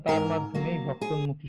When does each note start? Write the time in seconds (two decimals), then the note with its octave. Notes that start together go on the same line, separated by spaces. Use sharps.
0.08 G#2 A#4
0.55 F#3 A#3
1.01 G#4